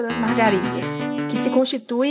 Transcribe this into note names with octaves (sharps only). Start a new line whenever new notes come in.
E2
B2 B3
E2
B2 B3
D3
B3 D4
D3
B3 D4